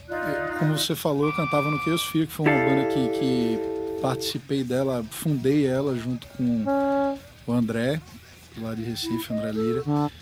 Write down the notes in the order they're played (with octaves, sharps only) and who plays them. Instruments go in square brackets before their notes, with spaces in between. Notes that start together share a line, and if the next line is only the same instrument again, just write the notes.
[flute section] D#4 F4 D5 F#6
[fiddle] D6
[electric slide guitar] E4 G4 A4 D5 F5
[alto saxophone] C#4
[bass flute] E4
D#5
A4
D3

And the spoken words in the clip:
eu- como você falou, eu cantava no Chaos Fear, que foi uma banda que, que participei dela, fundei ela junto com o André, lá de Recife, André Lira.